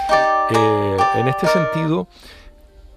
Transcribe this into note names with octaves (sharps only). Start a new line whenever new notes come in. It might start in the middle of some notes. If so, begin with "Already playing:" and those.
Already playing: G5
D#4 G4 D5
G#4 D5 A#5
G4 D5
D#4 A#4 D5